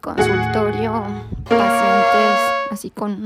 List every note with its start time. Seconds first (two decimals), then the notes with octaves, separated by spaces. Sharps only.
0.18 D#2 A2 F#4 G#4 F#5
1.51 A#3 A#4 C#5 F5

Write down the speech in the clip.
consultorio pacientes así con